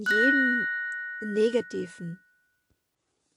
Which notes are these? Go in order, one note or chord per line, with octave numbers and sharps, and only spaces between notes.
F#6 A#6